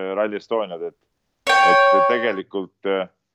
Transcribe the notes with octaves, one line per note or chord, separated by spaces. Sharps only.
C#5 G5